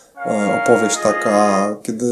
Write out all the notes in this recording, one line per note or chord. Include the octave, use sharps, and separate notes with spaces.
C#4 A#4 F5
F4 G#4 D#5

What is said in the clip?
opowieść taka, kiedy